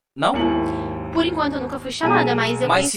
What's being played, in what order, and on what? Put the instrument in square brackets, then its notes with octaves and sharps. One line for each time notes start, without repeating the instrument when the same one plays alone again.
[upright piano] G#1 D#2 E4 G#5 C#7 F#7
B1 G#3 G#5 A#5 D#7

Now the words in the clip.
não? Por enquanto eu nunca fui chamada, mas eu Mas penso...